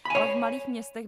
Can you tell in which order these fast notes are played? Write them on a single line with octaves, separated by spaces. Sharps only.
B5 G#5 C#5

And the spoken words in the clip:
ale v malých městech